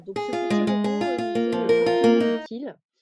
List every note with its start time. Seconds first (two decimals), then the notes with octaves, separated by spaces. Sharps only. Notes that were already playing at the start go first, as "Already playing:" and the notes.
0.16 G#4
0.33 F4
0.50 G#3
0.67 G#3
0.84 G#4
1.01 F4
1.18 F4
1.35 A#3
1.52 F3
1.69 A#4
1.86 F4
2.04 A#3
2.20 D#4